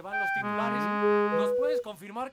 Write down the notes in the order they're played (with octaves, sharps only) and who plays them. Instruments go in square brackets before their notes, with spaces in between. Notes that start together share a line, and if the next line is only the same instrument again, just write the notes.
[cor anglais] G5
G#3
[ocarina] G#4
B4